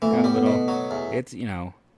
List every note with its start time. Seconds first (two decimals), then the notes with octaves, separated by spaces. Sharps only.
0.02 E3 A3
0.12 B3
0.24 G3 A3
0.35 B3
0.46 B2
0.68 F#3
0.91 E2